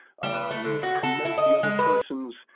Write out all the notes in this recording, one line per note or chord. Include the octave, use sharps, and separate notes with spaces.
G3
B4
A3
D3
F#4
A4
E4
D#5
G#3
B4